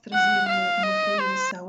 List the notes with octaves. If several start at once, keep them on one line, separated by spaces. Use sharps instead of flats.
F#5
F5
D#5
C5